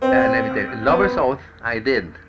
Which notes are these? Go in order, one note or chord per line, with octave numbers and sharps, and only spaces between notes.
C4
B3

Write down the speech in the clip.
Uh, let me tell you, Lover's Oath, I did,